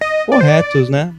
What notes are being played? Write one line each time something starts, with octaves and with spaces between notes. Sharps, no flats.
D#5
D5
C5
D5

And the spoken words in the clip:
corretos, né?